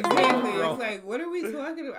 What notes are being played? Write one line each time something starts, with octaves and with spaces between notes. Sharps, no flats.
F4
B4
F#4
C5
B3